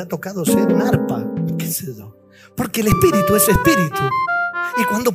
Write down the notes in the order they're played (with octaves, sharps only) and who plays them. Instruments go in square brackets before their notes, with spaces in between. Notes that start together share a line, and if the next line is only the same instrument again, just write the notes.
[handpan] G#3 A3 C4 D4 A#4 C#5
C4 G#4 B4
E3
[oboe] D6
D5
B4
C#5
G4
C6
F5
F4
B4